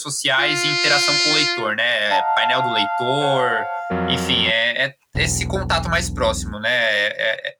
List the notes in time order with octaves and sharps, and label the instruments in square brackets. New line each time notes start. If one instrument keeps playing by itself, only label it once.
[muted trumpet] F4
[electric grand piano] D#5 F#5 A#5 [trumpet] F5 [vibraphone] A5
[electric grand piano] C5 C#5 F#5
F2 F#3 A#4
[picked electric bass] E1 B1